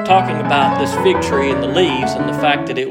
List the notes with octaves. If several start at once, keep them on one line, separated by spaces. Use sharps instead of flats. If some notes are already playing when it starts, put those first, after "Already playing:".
Already playing: G#3 E5
B2
F#5
G#3
F#2 G#5
A5
F#2 G#5
C#5
F#2
A4
F#3 B4
E2 B4
F#3 C#5
C#3 D5
C#3
F#5
C#3 A5
A3 F#5
D3
C#4
E3